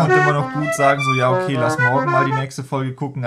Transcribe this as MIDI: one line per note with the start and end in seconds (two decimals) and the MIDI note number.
0.08 0.29 66
0.39 0.59 60
0.62 0.75 76
0.78 0.91 76
0.98 1.23 86
1.28 1.47 54
1.52 1.74 51
1.78 1.88 71
1.94 2.04 60
2.06 2.25 65
2.30 2.39 69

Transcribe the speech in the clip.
konnte man noch gut sagen, so, ja, okay, lass morgen mal die nächste Folge gucken,